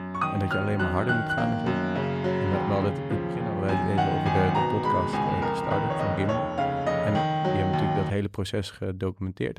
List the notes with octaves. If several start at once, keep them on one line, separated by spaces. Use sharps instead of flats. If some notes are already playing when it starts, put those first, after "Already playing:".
Already playing: F#2
C#6
D#3 D#6
F#3 F6
F#2 F#6
D#3 F#6
F#6
A#3
F#2
C#3
F#3
D#2
C#3
F3
D#2
F#2 G#5
D#3 F#5
G#1 G#5
B2 A#5
G#3 B5
C#2 G#5
F2 A#4
A#4
D#3 B4
C#5
F1 D#5
D#2 C#5
C#3 F5
F1 D#5
D#3
F#3
D#2